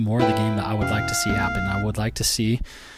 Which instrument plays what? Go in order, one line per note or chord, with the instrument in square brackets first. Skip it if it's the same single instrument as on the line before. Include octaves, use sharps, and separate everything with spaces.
[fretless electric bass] A2 [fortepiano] E4 B4 G5
[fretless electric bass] E2 B2 C#4 [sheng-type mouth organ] F5
[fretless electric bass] B1 A3 B3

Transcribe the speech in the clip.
more the game that I would like to see happen. I would like to see